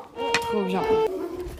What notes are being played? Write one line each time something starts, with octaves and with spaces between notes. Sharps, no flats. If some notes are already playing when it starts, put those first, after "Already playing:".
A#4
A4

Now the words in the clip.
Trop bien.